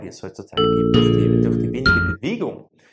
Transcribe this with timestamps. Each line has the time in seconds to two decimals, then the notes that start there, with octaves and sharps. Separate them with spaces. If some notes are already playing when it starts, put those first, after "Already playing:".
0.57 A#1 A4
0.94 A#2 D3 A#3 G#4
1.86 A1 F2 F6